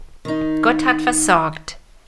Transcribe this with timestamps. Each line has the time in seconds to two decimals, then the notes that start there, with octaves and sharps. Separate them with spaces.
0.25 D#3 D#4